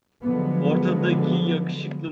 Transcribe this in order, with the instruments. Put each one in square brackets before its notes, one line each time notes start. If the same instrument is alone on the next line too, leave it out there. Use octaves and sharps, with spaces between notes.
[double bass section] D3 F3 F#3 G#3 B3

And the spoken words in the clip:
Ortadaki yakışıklı